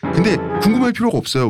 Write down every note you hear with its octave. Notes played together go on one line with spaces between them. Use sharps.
F2 C#3 E3 G3 G#4
A4
G#4
A4
G#4
G2 D3 F3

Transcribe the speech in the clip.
근데 궁금할 필요가 없어요.